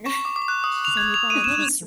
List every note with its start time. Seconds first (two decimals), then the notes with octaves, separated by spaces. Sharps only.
0.06 C#6
0.25 D6
0.36 D6
0.48 F#6
0.64 D#6
0.85 F7
0.97 G#6
1.14 F7
1.30 D#7
1.44 E7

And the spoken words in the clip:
ça met pas la Non, pression.